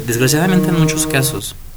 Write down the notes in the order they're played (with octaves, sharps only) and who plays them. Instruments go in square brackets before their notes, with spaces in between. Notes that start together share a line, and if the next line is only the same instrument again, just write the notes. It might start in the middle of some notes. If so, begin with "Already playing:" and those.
[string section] D#3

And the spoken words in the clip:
Desgraciadamente en muchos casos